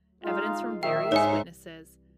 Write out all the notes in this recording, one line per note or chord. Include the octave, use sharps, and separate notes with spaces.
G#3 D#4 F4 F5
A#2 D#3 E5 G5
G#2 D#4 C#5 G#5